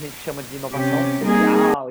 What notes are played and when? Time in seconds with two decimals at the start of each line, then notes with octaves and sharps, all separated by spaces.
0.73 C3 C#4 G4
1.23 G3 A#3 C4 D#4 G#4